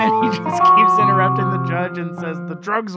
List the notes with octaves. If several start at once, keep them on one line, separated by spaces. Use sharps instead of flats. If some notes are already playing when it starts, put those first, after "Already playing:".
Already playing: A2 A4
F3
D#4
F4
F3 F#4
C3
F3
F3
F3